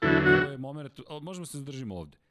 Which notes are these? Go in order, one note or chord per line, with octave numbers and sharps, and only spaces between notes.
E2 D3 F#3 E4 A4
F#4